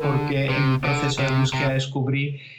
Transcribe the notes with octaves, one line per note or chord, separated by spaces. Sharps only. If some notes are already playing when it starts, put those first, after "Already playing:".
Already playing: D3
C3
D3
C3
C3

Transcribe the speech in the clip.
Porque en mi proceso de búsqueda descubrí